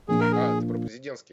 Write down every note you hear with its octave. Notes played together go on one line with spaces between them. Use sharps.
A#2 F3 A#3 D4 G#4
A#4
G#4